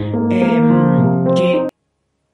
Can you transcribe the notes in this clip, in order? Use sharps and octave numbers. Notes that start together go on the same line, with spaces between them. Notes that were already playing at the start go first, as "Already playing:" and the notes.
Already playing: G#2
A#3
A#3
F3
C3
C4
D#4